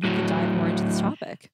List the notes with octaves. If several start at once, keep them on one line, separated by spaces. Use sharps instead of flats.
A2 F#3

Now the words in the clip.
who could dive more into this topic?